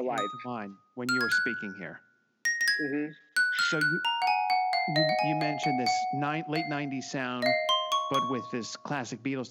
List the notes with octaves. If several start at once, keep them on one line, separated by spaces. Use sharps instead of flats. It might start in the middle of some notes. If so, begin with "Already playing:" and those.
D#6
F6
G#6
F#6
A#6
A#6
G#6
F#6
F6
F#6
A#5
F#5
G#5
F#5
F5
D#5
F#5
G#5
F5
F#5
F#5
F5
D#5
F5
C6
C#6
C#6